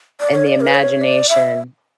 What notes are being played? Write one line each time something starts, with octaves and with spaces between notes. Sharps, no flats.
D5
C#5
D5
A#4
B4
C#5
D5
E5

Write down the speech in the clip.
and the imagination